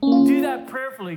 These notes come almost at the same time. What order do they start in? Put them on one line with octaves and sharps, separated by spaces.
C#4 A#3 F4